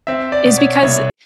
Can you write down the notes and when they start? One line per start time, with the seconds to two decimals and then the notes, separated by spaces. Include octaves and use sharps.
0.07 C4 E5
0.32 D5
0.45 B2
0.58 C#5
0.83 C2 C#5